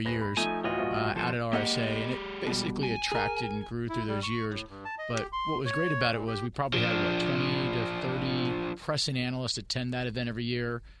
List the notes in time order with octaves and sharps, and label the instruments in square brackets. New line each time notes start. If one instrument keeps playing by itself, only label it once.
[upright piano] D#1 B4 A#6
B5
[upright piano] F3 A3 D#4 [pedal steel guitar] G#5
[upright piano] D2 A2 E3 [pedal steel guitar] F4 F#4 D#5
[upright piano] A#1 G2
[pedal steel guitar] F3 A4 C5
[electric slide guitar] G#3 G4 [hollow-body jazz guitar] A#3 D#5 F#5
[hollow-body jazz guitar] B2 G3
[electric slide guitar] G#5
[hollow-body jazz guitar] G#4 A#4
[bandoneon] E4
G3
C#6
A2
G2
A5
D#5
G4
C6
C#5
A#2
G4
[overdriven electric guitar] F3 D4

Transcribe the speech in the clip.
years uh, out at RSA, and it basically attracted and grew through those years. But what was great about it was we probably had what 20 to 30 press and analysts attend that event every year,